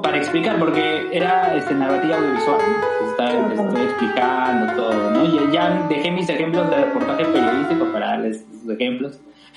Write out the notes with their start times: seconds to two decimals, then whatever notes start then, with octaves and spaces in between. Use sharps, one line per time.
0.04 F#4
0.28 F4
0.51 E4
0.74 F#4
1.20 G4
1.43 F#4
1.67 F4
1.90 F#4
2.13 G#4
2.36 A4
2.59 G#4
2.82 B4
3.30 A#4
3.75 G#4
3.99 G4
4.22 F#4
4.45 F#4
4.68 F4
4.91 D#4
5.15 E4
5.38 D#4
5.61 D4
6.54 D4
6.78 C#4
7.01 D#4
7.24 E4
7.35 F#4
7.47 F4
7.70 E4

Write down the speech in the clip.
Para explicar, porque era este, narrativa audiovisual, ¿no? Entonces estaba, les estoy explicando todo, ¿no? Ya, ya dejé mis ejemplos de reportaje periodístico para darles sus ejemplos